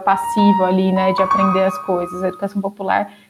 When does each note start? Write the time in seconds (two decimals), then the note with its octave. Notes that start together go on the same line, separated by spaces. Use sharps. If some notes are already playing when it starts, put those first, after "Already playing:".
0.09 A#5
0.24 A#5
0.38 A#5
0.96 B5
1.18 C#6
1.31 C#6
1.40 D#6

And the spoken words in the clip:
passivo ali, né, de aprender as coisas. A educação popular,